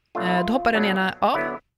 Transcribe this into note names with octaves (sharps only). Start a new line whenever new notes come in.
B2 F#3 A3 D4 F4
E4
F4
B2 F#3 A3 D4
D3 F#3 B3 E4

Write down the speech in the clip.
eh, då hoppar den ena av